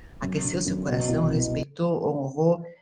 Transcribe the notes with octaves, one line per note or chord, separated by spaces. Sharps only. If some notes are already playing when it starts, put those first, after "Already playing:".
F#2
D3
F#2
B2
C2
B2